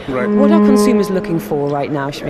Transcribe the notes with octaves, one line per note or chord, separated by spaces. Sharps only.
G#3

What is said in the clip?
Right. What are consumers looking for right now, Shamim?